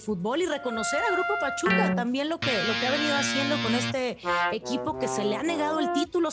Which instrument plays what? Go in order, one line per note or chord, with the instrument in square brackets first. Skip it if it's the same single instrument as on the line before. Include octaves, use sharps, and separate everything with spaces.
[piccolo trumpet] F5
[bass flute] F#3 [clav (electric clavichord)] A3 G4
[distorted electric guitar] A#2 A#3
[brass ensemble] F3
B2
C3
G2
F4